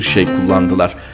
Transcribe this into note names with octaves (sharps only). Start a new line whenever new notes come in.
D2
C4
C4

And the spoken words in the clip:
şey kullandılar.